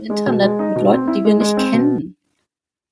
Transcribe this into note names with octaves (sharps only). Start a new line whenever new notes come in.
G#3
B2
G#3
D#4
B2
C4
E4
G#3
G#3
C4
B2